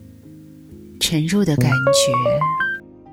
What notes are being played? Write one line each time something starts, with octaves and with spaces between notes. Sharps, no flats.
B2
F6
C#5
C#6
D5
C6
G6